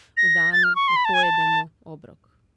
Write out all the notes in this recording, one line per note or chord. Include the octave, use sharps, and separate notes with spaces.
A#6
A6
F6
C#6
C6
B5
A5
G#5
A5